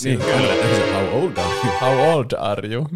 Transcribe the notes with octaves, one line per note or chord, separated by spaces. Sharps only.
D4 E4 G#4 A#4 C5 C#5
G4 B4 G5 A5 C#6